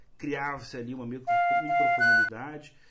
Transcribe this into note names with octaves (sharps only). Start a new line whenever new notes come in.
F5
F5
F#6